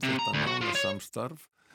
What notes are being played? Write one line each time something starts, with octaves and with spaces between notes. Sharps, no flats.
C3
A#5
D2
F#4
F3
C#5